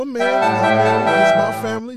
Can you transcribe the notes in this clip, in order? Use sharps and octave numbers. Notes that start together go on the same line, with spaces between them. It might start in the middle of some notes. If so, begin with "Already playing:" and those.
G3 E5 G5
A2 F#5 A5
A2 E5 G5
G3 F#5 A5
E3 E5 G5
A2
A2